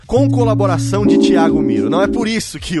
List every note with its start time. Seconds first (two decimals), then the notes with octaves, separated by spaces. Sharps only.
0.16 A#2 C#4
1.04 G#3 A3 C#4 D4 E4 G4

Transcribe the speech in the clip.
com colaboração de Tiago Miro. Não é por isso que